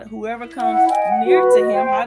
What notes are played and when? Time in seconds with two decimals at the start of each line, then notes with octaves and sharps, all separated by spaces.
0.60 E4 F#5
0.89 D#5 G5 G#5
1.09 F#5
1.25 F#4 B4
1.55 F#4 D#5
1.71 C5 G5